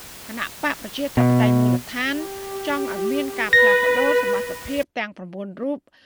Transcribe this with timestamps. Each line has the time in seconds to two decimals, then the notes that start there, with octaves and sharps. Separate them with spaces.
1.17 B2
2.09 G4
3.53 B4 A#6